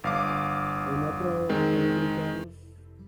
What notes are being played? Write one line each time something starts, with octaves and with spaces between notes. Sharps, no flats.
G1 F5 D6
D#3 G#3 C4